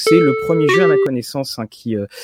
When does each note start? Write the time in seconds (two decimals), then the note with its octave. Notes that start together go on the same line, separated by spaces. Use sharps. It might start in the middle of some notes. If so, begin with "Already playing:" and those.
0.07 A4
0.69 F#4
0.74 G4